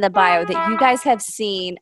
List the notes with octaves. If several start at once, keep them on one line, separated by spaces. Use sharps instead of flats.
G#4
E4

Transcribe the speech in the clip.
the bio that you guys have seen,